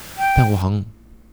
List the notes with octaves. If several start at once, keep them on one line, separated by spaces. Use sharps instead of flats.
G5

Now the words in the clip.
但我好像